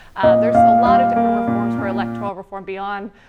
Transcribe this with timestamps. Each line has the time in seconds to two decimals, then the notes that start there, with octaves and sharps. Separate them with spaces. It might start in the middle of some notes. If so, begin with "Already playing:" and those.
0.23 A#2 D#5
0.54 A#2 F5
0.85 G3 F5
1.16 A#3
1.47 A#2
1.78 A#2